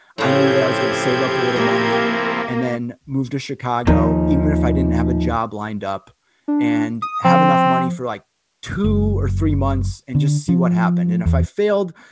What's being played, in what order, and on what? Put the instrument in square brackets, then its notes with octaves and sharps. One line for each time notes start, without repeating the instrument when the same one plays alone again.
[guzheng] A2 C#3 [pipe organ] F3 C4 E4 [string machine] G4 G6 G#6
[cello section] A#3 [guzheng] D#5
[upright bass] D#2 [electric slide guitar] F3 D#4
[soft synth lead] D4
D#6
[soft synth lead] F3 [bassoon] C4
[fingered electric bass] F#1
D3
F3
E2